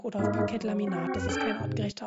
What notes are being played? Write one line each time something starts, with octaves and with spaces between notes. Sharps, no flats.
G#2 G#3 A#3 E4
F#3
C4 F#4
F2 B4
C#4 D4 A4 G5 G6
G#2 C3